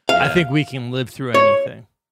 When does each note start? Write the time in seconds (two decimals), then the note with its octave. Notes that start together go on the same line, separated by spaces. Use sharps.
0.09 F5
1.34 C#5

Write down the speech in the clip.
I think we can live through anything.